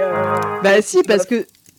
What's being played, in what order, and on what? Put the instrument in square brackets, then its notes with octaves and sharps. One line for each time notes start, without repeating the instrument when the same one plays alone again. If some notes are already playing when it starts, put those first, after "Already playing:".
Already playing: [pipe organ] G#4
G#2 D#3 G#3